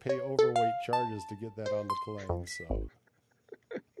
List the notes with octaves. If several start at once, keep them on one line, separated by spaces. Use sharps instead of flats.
C#5
A4
F5
A5
C5
C6
F2
B6
G#1